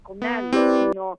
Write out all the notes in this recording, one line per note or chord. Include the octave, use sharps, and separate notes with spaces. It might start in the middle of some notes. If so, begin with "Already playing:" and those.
B3
C4 E4 G4 B4 D5